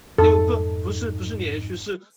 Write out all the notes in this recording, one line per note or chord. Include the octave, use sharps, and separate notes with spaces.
F2 G#2 D#4 A4